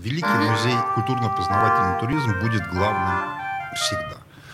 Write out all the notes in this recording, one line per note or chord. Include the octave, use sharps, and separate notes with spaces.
A#3 D4 F4 A#4
A#4
G4
A4
G4
G4
A#3 F4
A#4
C5
D5
F5
G3 D4 F4 G5
A5
G5
F5
F5
D#5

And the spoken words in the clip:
Великий угу. музей культурно-познавательный туризм будет главным всегда.